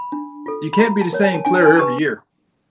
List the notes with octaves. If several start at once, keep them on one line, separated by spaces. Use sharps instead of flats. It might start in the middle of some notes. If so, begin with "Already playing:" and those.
Already playing: B5
D4
F4 A4
B5
F#4 A#5
A5
A#4 C#5
G#5
A5
D4 G#5
A5
G#5
G4 B4 A5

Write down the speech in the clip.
you can't be the same player every year.